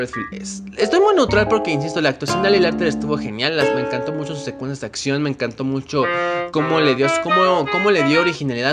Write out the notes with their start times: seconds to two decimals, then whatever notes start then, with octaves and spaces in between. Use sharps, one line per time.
0.13 D6 G#6 A#6 B6
0.32 G3
0.78 G4 A4 A#4 C5 E5 F#5
1.28 C#2 G#2 A#3 D5 A#5 C#7
1.46 D#4 G#4 C5 E5 G5 G#5
2.28 D2 F4
3.60 C#4 D#4 A4
6.02 F3
6.57 C3
7.02 E4
7.29 D#5
7.44 C#3
7.65 G#4
7.98 E4
8.13 A#4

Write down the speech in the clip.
Redfield es. Estoy muy neutral porque, insisto, la actuación de Ali Larter estuvo genial. Me encantó mucho sus secuencias de acción. Me encantó mucho cómo le dio, cómo, cómo le dio originalidad